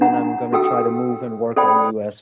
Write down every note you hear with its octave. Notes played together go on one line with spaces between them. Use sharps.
D4 F#5 A#5
F#4 A4 G5 E6
A4 C5 D5 G5 B5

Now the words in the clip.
then I'm going to try to move and work in the U.S.